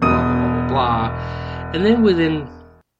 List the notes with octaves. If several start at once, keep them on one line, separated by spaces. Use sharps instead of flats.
E1 B2 D#6 D#7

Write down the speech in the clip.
blah, blah, blah, blah, blah. And then within